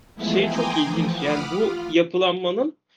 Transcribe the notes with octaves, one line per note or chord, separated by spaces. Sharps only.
E3 F3 G#3 A3 B3 E4
G5 G#5 A#5 C6 D6 D#6
E3 F3 A3
F#5 B5 D6 D#6 F6
F4